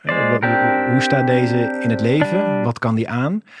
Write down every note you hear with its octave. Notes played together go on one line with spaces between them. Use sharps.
G#3 C5 D5
C4 D4 G4 A#4
G3 D4